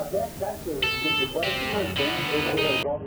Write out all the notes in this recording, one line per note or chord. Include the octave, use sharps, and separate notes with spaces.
A4
C4 G4
F#2
D3 B3
B1 D#4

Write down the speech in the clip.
até achar que os de fora se mantém ou que resolve